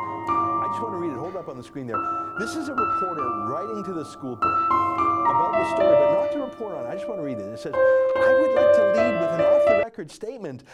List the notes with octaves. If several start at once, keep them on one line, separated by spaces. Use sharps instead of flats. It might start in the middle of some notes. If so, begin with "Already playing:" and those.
Already playing: A#5 C6
D6
E6
F6
E6
D6
E6
C6
D6
A#5
E5
D5
C5
C5
D5
E5
D5
E5